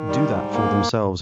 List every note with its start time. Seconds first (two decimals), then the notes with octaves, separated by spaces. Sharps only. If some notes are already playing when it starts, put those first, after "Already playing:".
Already playing: D#3
0.09 G3
0.32 G#2
0.54 A#3